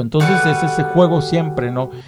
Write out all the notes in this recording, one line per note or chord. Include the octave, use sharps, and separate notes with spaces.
G3 F#4 A4 B4